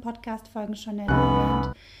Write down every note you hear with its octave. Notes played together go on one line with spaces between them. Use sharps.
F1 C2 B3 C#4 B5 F#6